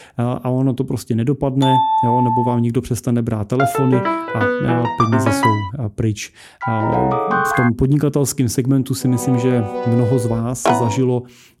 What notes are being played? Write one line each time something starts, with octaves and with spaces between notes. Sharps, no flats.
A5
F5
A4
G3
E4
B4
B3
E3
A#5
D6
C3
C#4
B5
G5 B5 F6 B6
E4 G#4 D#5 A#5
A4 C#5 D#5 F5 F#5 G#5
G#4 A4 D6 D#6
G5 C6 C#6 D#6 F#6 G6
F5 A5 C#6 G6 G#6 C7
F#3 G3 B3
B4
E3 B3 C#4 B4 A#5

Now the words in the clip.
a ono to prostě nedopadne, jo, nebo vám někdo přestane brát telefony a peníze peníze jsou pryč. V tom podnikatelském segmentu si myslím, že mnoho z vás zažilo,